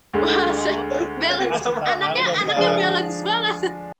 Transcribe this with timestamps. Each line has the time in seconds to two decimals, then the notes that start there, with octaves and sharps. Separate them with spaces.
0.13 D2 D3 G#3
2.56 F3 G#3 D4 G#4 D5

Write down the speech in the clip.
Wah, se- balance. Anaknya anaknya balance banget.